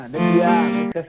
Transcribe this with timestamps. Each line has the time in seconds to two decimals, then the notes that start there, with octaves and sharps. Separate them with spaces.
0.15 F3 A3
0.45 G3 A#3